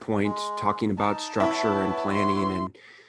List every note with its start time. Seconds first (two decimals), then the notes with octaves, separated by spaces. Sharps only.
0.23 G#3
0.98 D#4 A5
1.40 B3 E4 B4 C#5
2.09 C6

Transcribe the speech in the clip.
point talking about structure and planning. And